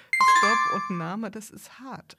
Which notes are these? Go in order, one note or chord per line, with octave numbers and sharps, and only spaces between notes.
C7
C6
G#6
A6
D6